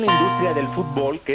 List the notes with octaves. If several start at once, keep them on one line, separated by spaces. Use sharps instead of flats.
B2 A#4 F5 C6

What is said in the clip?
la industria del fútbol, que